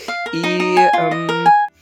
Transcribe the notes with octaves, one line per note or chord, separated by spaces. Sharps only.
F5
A#4
D#4
D#4
G#5
F4
D#5
A#4
G#5